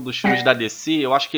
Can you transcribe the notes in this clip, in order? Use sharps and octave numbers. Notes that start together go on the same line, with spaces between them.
G3 F#5 A#6 C7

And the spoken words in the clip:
dos filmes da DC, eu acho que